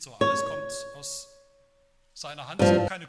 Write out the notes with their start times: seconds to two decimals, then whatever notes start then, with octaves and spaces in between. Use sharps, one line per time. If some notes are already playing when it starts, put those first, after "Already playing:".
0.21 C#5
2.59 G2 F3